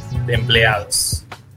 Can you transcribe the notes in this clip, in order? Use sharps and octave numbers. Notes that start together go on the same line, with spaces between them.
B2